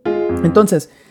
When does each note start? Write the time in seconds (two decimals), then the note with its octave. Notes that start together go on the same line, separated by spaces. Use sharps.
0.05 G#3 F4
0.29 F2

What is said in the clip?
Entonces,